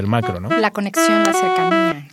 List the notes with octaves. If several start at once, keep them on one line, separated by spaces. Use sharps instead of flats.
F#4
E4
E4
F#4
E4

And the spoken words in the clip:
el macro, ¿no? La conexión, la cercanía.